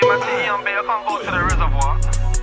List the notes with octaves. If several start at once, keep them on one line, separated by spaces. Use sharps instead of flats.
B4